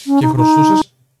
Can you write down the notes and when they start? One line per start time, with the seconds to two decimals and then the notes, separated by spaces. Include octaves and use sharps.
0.07 C#4
0.22 D#4
0.36 D#4